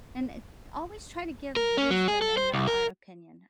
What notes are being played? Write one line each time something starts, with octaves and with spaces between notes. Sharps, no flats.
A#4
C#4
F#3
G#4
A4
C5
C2
A#4